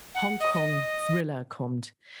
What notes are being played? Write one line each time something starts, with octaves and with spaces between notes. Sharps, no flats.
F#5
D#5
D#5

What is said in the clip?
Hongkong-Thriller kommt.